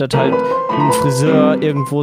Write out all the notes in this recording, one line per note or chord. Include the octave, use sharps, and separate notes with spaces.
F2 C3 E3 A3 C#4 A#4 A#5
B4 B5
C5 C6
A2 F3 A3 B5
A#5
B4 B5
F2 D3 G3 C4
C6